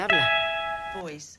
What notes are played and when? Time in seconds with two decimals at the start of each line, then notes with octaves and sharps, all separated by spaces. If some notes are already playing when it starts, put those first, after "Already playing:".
0.10 E5 G#5